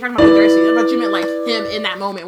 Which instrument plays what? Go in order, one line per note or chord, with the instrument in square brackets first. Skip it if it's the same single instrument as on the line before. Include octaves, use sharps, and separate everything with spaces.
[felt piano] E4 B4 [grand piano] D5